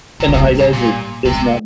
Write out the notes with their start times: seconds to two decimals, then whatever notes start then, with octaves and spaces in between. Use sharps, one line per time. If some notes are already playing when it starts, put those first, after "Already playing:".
0.20 C3 G3
0.29 F3
0.34 C3 G3
0.59 G#2
0.73 A#2
1.25 C3 G#3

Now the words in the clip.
in the high desert, is not